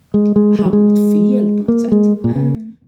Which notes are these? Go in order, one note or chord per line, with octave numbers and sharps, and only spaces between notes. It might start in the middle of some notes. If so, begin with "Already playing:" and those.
G#3
G#3
G#3
F#3
G#3
A#3
G#3
A#2
C#3